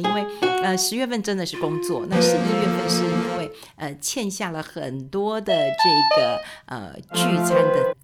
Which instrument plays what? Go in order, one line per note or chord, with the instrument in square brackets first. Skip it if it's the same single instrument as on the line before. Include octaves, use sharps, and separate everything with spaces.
[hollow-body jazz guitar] G#4
F#4
[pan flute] F4
[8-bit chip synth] F3 A#3 [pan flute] B4
[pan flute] A4
[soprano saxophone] E5
A5
D#5
[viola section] F3 A3 F5
[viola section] D#3 B4 [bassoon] C5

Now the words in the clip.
因为呃十月份真的是工作，那十一月份是因为呃欠下了很多的这个呃聚餐的。